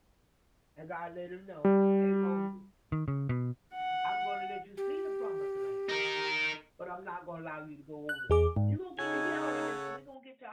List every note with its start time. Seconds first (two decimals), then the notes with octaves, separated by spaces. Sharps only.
1.65 G3
2.92 D#3
3.08 C#3
3.29 B2
3.75 F#5
4.77 G4
5.89 D#4 A#4
8.09 F#6
8.30 E2 G#4 D6
8.56 G#2
8.99 C#3 D#4 A4 C#5 F#5 G#5